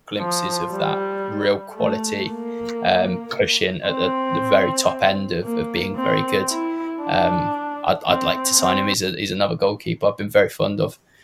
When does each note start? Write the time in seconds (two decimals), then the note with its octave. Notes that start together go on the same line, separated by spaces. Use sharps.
0.19 F3
0.71 G3
1.76 A3
2.29 A#3
3.86 C4
5.43 A#3
5.96 C4
6.48 E4
7.02 D4
8.06 C4
8.59 C4